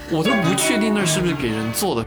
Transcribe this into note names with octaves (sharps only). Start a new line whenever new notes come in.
E4 G4 C#5
C3
D#4 E4 F#4
A2 D#3
C#3
G#2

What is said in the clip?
我都不确定那是不是给人坐的。